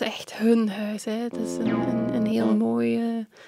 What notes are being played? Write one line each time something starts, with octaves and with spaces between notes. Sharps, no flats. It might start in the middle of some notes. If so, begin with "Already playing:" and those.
F2
B1 G#3 C4 E4
A2 G#3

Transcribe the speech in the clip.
echt hun huis. Hè. Dat is een, een, een heel mooie